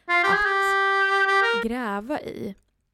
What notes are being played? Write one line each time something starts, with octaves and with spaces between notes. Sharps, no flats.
F4
G4
G#4
G4
G4
A#4